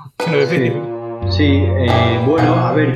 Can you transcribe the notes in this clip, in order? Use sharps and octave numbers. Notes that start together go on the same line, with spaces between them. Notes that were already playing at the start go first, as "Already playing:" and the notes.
A#2 B4
F#2
E3 G4 B4
B2 F3 F4 G#4 F#5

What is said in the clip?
Quiero decir. Sí, sí eh, bueno, a ver,